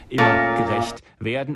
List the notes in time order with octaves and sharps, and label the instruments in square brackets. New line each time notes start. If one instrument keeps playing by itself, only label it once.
[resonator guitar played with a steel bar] A#2 [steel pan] A3 C#4 A4